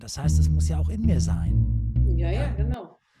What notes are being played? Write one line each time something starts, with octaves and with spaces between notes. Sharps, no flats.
E1 D#2 D#3
D1 E2
A#1 A2
B1
C#2